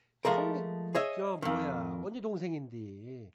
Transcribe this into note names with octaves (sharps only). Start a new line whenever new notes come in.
F3 G#3 A3 A#4
G#4 C#5 D#5 E5
F2 D#3